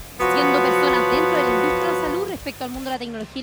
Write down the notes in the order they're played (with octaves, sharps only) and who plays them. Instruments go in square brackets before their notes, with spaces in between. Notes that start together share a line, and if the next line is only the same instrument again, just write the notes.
[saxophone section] F3 F#3 B3 F#4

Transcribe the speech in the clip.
siendo personas dentro de la industria de la salud respecto al mundo de la tecnología